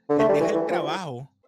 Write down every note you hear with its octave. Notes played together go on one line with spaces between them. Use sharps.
D3
A3
G3
E3
E3
F3